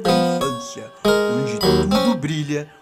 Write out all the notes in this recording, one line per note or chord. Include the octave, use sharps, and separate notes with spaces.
F3 B3
C#5
G#3 A#4
D#2 F#3 B5
C4 C#4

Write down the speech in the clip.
da infância, onde tudo brilha